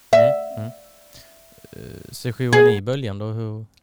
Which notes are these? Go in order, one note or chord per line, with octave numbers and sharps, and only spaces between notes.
E5
G#4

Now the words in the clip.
Mm. Mm. Eh, Sessionen i böljan då, hur,